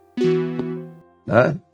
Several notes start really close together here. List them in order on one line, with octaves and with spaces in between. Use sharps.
B3 F#4 E3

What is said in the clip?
Né?